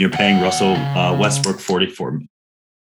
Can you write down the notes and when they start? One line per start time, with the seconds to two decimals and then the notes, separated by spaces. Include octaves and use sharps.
0.13 D#2 F#5
0.76 C#3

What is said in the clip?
you're paying Russell uh, Westbrook 44.